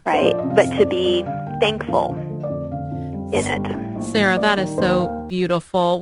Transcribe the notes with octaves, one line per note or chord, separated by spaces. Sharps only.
C5
F3 D5
C3 D#5
F5
F2
D5
F2
G3 D5
D3 F5
D#2 G5
D#2
F3 F5
D3
D#5
A3
D5
F2
D3 F5
F2
G3
G1
G3
A2
A#1
A#1
G3 D5
D#3
D#2 C5
D#2 F5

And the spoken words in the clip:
right? But to be thankful in it. Sarah, that is so beautiful.